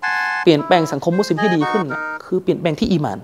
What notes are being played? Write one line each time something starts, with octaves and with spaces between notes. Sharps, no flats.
F#5 G#5 A5 C6
E4
C5
G#4 D#5 G#5
D#4 F#4 C#6
D#4 A#4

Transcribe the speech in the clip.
เปลี่ยนแปลงสังคมมุสลิมให้ดีขึ้นเนี่ยคือเปลี่ยนแปลงที่อีมาน